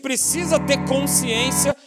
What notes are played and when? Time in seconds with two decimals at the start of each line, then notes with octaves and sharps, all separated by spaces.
0.22 E2 D3 F#3
1.31 E2 D3 F#3 E4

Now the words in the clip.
precisa ter consciência